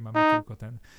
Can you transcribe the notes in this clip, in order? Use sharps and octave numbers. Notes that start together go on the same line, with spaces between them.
D#4